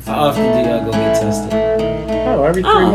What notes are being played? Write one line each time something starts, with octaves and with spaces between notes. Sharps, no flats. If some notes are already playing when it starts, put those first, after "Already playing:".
A2
E3 A3 D#4
C#3
E3 A3 C#4 E4
G#2
E3 A3
D#3
A3 D#4